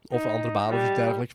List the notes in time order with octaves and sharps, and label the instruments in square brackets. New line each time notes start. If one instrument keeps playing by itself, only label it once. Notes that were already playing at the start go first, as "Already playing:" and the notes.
[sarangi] D#4
G3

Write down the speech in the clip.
Of een andere baan of iets dergelijks.